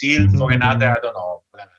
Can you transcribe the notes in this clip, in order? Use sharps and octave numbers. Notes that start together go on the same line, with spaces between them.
G2
C#3
B2
A#2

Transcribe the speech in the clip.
hill for another i don't know